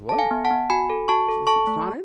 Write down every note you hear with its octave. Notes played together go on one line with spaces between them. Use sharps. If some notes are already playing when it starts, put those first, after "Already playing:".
A4 A5
F5 G#5
B3
F#5 A5
B3
F#4 G#5 B5
A4
F#4 A5 C#6
A4
A4 A5 C#6
A3